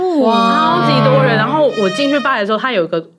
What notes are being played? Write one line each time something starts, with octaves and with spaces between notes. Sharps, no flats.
D#6
D3
D#5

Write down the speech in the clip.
哇，超级多人。然后我进去拜的时候，他有一个。